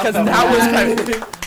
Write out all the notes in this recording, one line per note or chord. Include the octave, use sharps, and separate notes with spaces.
G#3
F3
F4
A#3
A#3